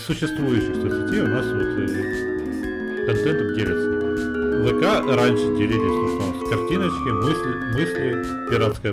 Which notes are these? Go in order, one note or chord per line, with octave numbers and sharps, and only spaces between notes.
D#4 G6
C4
F#4 G6
A3
D#4 F#6
C4
F#6
F#4 G6
A3
D#4 G#6
C4
F#4 A6
A#6
A3 A6
D#4
C4
F#4 G#6
A3
G#6
G#4 A6
D#4 A6
B3 G6
B3 F#6
G#4 F#6
D#4
B3 F#6
B3
G#4 F6
D#4 G6
B3 C#6
B3 C6
G#4 B5
D#4
B3
B3
A4 C#6
C6
F4 B5
C6
C4
C4
A4 C#6
F4
C4 D#6
D6
C4 C#6
D6
A4 D#6
F4 G#6
C4 A6
C4 G#6
A4 A#6
F4 A6
C4 E6
C4 E6
G#4 D#6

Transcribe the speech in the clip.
существующих соцсетей у нас вот э, контентом делится. ВК раньше делились, ну что, с картиночки, мысли, мысли, пиратская